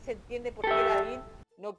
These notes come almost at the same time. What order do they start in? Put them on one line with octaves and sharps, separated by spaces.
A4 G4 E5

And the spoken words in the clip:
se entiende por qué Lavín no